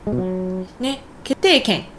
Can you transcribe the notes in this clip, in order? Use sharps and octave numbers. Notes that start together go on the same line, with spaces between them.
G#3
B2
F#3